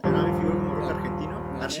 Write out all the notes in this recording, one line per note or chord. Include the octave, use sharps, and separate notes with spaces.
D#1 A#1 G2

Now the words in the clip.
como- a mí me figuró como rock No. argentino. No, a mí me